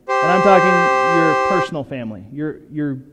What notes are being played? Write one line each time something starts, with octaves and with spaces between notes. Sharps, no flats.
G4 C5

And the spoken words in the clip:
And I'm talking your personal family, your, your